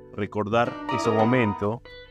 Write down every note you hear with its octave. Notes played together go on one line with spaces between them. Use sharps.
D4 D#4
E4 D5 A#5 D#6
C#4 A#4 D#5
A2 B3 F#5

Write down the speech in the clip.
recordar esos momentos,